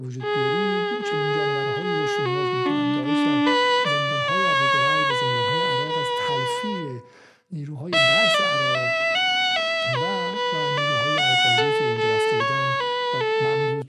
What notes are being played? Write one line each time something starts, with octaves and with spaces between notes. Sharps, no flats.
G#4
G#4
G#4
F#4
D4
D4
B4
D5
C#5
B4
B4
E5
D5
E5
F#5
E5
B4
B4
D5
F#5
A4
A4
C#5
B4
A4